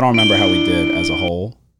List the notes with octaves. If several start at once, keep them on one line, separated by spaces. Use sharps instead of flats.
D4 E4 D7 G7